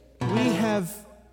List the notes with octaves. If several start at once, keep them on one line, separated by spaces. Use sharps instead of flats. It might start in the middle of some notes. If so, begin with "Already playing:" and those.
B2
A#2
A3
E3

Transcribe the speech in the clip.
We have,